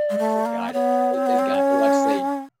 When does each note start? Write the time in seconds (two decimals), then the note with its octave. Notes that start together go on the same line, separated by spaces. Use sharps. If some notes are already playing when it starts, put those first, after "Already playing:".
Already playing: D5
0.10 G#3
0.19 A3
0.46 A#3
0.69 C4
0.73 B3 C#5
1.14 C4
1.27 B3
1.39 C4
1.55 C#4